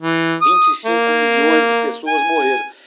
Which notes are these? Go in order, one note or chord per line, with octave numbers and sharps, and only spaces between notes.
E3
D#6
A#3
G#5